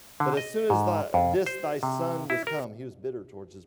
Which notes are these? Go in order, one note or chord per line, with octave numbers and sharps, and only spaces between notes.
D3
D#5
G#2
F2
C5
C3
E4
A#4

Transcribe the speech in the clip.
But as soon as thy, this thy son was come, he was bitter towards his